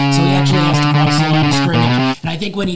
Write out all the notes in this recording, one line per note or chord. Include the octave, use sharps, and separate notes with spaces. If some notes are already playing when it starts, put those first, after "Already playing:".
Already playing: C#3
D3
D3
D3
D3
D#3
D#3
D3
C#3
A#2
B2
C3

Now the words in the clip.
So he actually has to cross the line of scrimmage, and I think when he